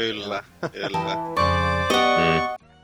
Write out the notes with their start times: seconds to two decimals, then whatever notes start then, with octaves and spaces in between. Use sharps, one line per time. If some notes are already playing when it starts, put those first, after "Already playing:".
0.94 E3 D#5 G5 A5
1.37 F2 C#3 C5 D5 C#6 D6
1.90 B3 G4 D#5 F#5 C#6